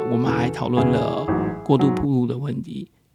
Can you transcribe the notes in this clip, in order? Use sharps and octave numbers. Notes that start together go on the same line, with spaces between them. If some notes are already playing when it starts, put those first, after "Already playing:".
Already playing: F#4 A4
E2 C#3 E3
E2 C#3 E3 E4 G#4
A1 G#2 F#3
G#2 F#3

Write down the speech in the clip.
我们还讨论了过度暴露的问题，